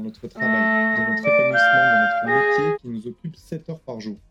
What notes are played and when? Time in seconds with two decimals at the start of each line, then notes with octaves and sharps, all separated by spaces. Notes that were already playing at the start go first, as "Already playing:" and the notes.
0.40 A3 A#6
1.24 D5 D7
1.54 F5 G6
2.28 G#4 A#6